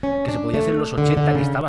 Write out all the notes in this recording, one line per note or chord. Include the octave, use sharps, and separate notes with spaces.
C#4
D4
A3
D3
D3
C#3